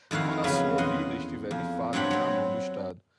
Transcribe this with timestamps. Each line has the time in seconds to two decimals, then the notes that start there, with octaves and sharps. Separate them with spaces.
0.11 F2 D#3 E4 F#4 F5
0.44 F2 C#3 F#3 B3 B5
0.78 E2 D#5 F#5 C6
1.51 F2
1.93 G2 F#3 C4 G4 F#5 B5
2.11 F#3 C4